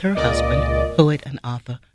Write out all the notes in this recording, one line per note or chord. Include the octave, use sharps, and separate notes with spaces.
C#2 A#2 D5 D#5